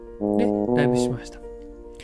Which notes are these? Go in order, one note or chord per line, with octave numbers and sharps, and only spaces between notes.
G#2
B2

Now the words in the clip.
でライブしました、